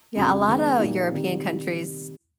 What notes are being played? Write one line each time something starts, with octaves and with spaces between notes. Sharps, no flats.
F2 C#3 F#3
D#3 G#3 B3
A#2 G3 A#3 D#4
C3 D#3 G3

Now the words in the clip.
Yeah, a lot of European countries